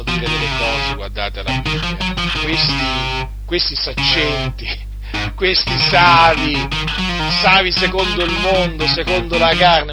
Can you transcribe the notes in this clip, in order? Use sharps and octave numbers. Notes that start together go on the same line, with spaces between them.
F3
D#3
C#3
C3
C#3
C3
D#3
F3
F#3
F3
D#3
D#3
C#3
C3
C#3
C3
G#2
C3
D#3
C#3
C3
A#2
C3
C#3
D#3
F#3
F3
D#3
F3
F#3
F#3
G#3
F#3
G#3
F#3
F3
C#3
A#2
A#2
F3